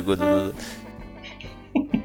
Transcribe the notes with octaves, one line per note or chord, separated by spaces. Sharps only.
D4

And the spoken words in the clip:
года назад.